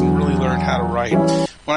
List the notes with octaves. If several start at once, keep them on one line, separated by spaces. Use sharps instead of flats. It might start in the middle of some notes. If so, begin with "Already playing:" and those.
Already playing: E2 D3 F#3
E3 G3 C#4 E4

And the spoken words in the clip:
and really learned how to write. When